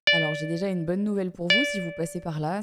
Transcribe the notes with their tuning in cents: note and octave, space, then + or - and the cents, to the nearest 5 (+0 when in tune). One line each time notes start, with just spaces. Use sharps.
D5 -15
D5 -25